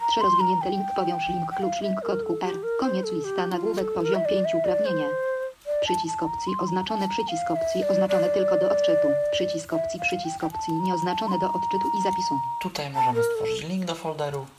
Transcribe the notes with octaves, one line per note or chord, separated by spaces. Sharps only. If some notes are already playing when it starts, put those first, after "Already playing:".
A#5
C6
A#5
G5
G5
F5
E5
A#4
A4
G4
A#4
C5
A4
G4
F4
A4
A#4
E5
D5
E5
D5
C5
D5
A5
A5
A#5
C6
A#5
A5
A#5
F5
E5
D5
D5
E5
F5
G5
G5
A5
A#5
A5
C6
A#5
A5
A#4
A4